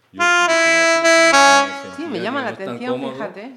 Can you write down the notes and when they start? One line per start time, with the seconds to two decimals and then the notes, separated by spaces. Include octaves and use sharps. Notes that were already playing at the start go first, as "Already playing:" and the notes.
0.20 F4
0.48 E4
1.04 E4
1.33 C#4